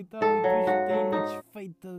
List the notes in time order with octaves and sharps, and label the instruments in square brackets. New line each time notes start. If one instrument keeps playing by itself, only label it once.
[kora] G#2 A4
F#3 A3
G#2 F#4
F#3 A3
G#2 D#4